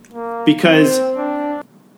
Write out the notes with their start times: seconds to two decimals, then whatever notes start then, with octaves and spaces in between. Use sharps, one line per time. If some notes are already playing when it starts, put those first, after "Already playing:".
0.13 A#3
0.65 C4
1.17 D4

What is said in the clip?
because